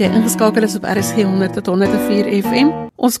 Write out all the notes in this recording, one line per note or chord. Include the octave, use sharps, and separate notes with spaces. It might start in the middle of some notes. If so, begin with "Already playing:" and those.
F#3 D#4 E4
A#2 E3
B3 D4 F#4 B4
D#2 A#3 A#4 A5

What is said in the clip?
jy ingeskakel is op RSG 100 tot 104 FM. Ons